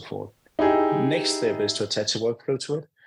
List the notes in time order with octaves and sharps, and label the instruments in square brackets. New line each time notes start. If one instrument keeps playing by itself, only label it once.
[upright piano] D#4 E4 G4 G#4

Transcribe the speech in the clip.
forth. Next step is to attach a workflow to it,